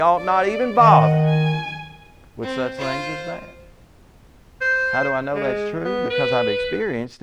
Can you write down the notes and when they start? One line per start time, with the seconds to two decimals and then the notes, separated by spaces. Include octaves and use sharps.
0.18 D5
0.79 D#3 D#5 F#5
1.25 G#5
2.43 C4
2.77 F4 C5
4.61 C5
5.35 G#3
5.84 B3
6.10 B4